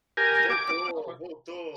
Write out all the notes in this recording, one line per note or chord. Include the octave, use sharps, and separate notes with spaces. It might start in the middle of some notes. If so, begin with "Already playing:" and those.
G4 A#4 G#5
D6